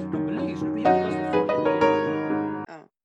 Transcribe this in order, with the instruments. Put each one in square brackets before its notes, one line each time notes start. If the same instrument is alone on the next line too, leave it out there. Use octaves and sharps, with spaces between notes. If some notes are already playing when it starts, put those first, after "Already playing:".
Already playing: [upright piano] F#2 D#3
D#3
F#2
D#3
F#2 D#4 F#4
D#3
G#2 G#4 B4
B4 D#5
D#3
A#4 C#5
G#2 A#4 C#5
D#3
G#2